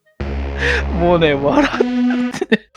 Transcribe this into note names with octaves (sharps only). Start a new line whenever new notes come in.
C#2
D#1
B3